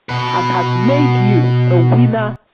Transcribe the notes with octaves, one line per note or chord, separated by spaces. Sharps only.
B2 B4